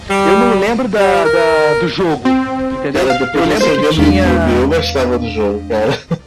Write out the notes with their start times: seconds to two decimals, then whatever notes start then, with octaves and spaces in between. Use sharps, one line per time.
0.09 G3
0.98 G3
1.24 A#4
2.25 C4
3.10 F5
3.61 C5
3.98 E2 G#3 D4 F5 B6